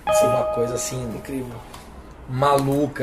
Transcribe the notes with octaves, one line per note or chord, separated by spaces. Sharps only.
D#5 G#5